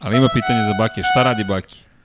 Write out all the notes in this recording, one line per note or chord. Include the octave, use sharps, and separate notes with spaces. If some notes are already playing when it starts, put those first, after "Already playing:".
E5
F#5
F#5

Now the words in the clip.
Ali ima pitanje za Baki. Šta radi Baki?